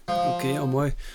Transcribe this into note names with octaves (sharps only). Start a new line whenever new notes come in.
F3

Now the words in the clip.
Oké, okay, oh mooi.